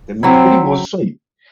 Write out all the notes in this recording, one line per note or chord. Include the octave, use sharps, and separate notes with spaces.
F#3 C4 E4